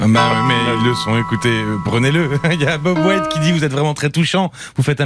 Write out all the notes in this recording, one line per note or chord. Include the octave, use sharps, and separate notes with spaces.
E3 B5 C#6 E6 B6
D#4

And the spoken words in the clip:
Ah Bah, mais ils le sont, écoutez, euh, prenez-le. Il y a Bob White qui dit vous êtes vraiment très touchant, vous faites un